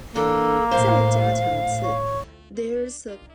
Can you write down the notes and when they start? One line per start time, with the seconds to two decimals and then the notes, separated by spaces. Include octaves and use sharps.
0.15 E3 A#3 D4 A4
0.71 A2 C5 F5
1.83 C#5